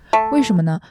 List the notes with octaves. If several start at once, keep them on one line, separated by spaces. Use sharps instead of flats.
A3